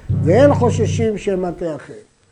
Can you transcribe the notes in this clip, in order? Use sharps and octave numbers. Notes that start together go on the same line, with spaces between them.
G2 C3 D#3 F#3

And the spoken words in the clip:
ואין חוששים שמטה אחר.